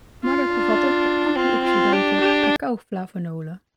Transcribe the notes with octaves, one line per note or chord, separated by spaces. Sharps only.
F4
D4
C4 F4
F4
D4 G4
G4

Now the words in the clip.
maar het bevat ook de antioxidanten cacaoflavonolen.